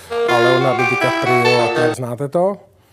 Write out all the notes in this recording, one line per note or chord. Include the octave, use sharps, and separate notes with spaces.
A#3
F4
F#4
G4
E4
F#4
A4
A#2
D#3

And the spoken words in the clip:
a Leonardo DiCaprio a tak, znáte to?